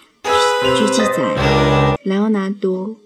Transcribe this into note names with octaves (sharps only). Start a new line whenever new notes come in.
G#4 B4 G#5 E6
C3 C5 F7
D#5 D#6 A6
C#2 G3 D4 A#4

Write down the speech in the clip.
据记载，莱奥纳多·